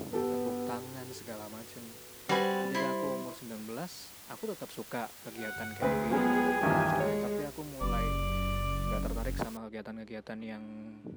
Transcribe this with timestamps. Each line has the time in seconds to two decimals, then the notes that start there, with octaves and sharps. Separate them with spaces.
0.13 B3 G4 A4
2.29 G3 C4 F#4 B4 G#5
2.75 E4 C5 C6
5.38 F#5
5.82 D2 C4 G#4 B4
6.10 F3 F#3 G#3 B3 G#4 G5 G#5
6.63 E2 G2 D#3 F3 D4 G4
7.00 G#3 C#5
7.81 F#1 D5